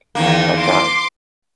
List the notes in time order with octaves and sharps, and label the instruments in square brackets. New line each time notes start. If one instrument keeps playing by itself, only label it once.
[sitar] E2 D#3 A#3
[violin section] C6 D6